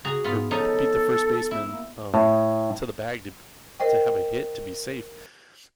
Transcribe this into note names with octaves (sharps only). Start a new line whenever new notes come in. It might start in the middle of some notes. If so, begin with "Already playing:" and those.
C#3 F#4 G#4 A#5
G#2 B3 F4
F3 D#4 A4 C#5
E4
A#3
A2
A#4 C5 D#5 G5